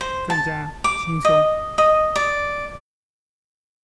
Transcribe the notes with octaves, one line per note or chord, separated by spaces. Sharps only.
C5
A5
D6
D#5
D#5
D5